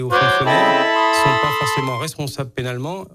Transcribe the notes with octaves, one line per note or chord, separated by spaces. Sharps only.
F#4 C5 C#5 D6
C#3 C4 E4 A4 D#5 G5 A5 B5
C6 D#6